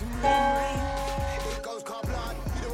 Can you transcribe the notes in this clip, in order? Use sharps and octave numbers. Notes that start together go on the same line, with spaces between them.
C#4 G5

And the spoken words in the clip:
me, me. It goes. You know